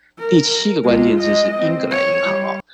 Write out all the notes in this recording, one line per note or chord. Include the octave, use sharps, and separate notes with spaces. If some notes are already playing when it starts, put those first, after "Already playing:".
A#4
G#3 F4
G#3 D#5
C4
C#5
G3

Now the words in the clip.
第七个关键字是英格兰银行啊，